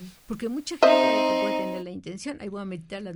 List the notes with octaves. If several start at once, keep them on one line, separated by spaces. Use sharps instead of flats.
C4 D#4 C5 D#5 E5